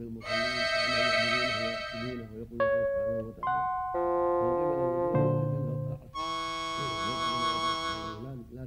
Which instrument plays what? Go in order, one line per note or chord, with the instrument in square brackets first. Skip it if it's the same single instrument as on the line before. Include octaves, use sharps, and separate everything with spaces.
[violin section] D#5 E5 E6 G6 C#7
[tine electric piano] C#5
[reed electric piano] F#5 C6
[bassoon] F3
[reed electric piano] A#2 D3 C5
[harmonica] E3 C#6